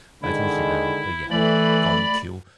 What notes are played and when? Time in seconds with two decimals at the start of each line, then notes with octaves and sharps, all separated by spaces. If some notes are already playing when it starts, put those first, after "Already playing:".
0.22 D3 D#3 G#3 E4
1.31 E3 A3 D5 B5